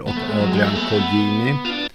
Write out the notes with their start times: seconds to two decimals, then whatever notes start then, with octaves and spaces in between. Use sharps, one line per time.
0.08 B3
0.17 A3
0.28 G#3
0.40 F#3
0.52 G#3
0.64 A3
0.75 B3
0.84 A3
0.93 B3
1.65 F4
1.70 D4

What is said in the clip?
och Adrian Colgini.